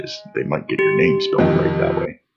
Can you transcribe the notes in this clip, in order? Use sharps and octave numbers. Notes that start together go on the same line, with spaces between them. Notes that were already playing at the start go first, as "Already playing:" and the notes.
Already playing: G#3
G4
F2 C3 D#3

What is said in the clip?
is they might get your name spelled right that way.